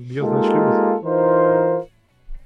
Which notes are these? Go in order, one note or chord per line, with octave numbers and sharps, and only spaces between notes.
G#3 A#3 D#4 F4 G4 A4
E3 D#4 F4 A#4 C5